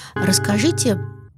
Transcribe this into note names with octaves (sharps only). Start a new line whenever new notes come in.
G#2 C3 G#4 C6 F#6 G#6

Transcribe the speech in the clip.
Расскажите